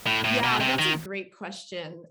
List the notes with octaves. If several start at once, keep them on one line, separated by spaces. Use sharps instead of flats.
A2
A2
B2
C3
D#3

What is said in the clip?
Yeah, that's a great question.